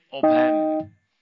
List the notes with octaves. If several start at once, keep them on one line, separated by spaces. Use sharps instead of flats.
D#4 D#5 G5